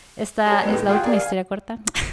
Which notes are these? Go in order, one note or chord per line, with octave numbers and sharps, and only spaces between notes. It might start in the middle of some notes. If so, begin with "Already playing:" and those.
G#4 C#5 A5 A#5
G#3 B3 D#4 G4 A4
A2
F4 G#4 F#5 G5
G#4 A#4 D5
F5 G#5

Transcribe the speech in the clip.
Esta es la última historia corta